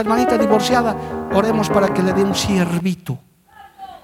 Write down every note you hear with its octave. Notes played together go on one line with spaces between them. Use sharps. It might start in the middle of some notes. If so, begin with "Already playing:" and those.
G#4
F#4
D#4
C#4
D#3 B3
D#2
D#3
D#2
D#2
D#3
G#1 G#3
C#3
G#1
G#1
G#1